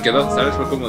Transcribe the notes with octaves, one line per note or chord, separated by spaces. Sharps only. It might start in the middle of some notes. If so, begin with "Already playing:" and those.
Already playing: A#3
G#3
G#4
D#4